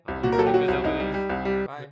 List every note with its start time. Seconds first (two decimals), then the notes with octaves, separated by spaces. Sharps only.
0.08 C2
0.23 A#2 F#4
0.32 A#4
0.38 F#3 A4
0.46 G4
0.54 F#3 F#4
0.68 C2
0.84 C2 D#4
1.00 G3
1.14 G3
1.30 C2
1.45 G3